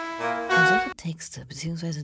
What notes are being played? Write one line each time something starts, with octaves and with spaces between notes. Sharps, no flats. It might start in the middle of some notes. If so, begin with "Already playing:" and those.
Already playing: E4
A#2 A#3
B2 A#3 F#4